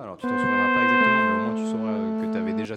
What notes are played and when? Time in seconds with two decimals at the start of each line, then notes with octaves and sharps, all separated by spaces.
0.24 B3 C5
1.01 A3